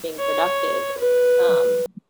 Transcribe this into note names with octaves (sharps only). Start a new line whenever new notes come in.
C#5
B4